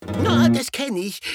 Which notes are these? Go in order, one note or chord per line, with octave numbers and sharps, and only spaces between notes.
F#2
G#2
F#2
D#3
A#2